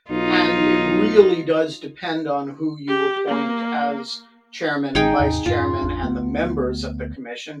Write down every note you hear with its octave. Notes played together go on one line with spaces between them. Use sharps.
B1 D#4 F4
G4
A#3
A1 D#3 G#3 D#4 G#4 G5
D#2 G#2 C3
F2 G#2 F4
G#1 E2 D4
D2 A3 B3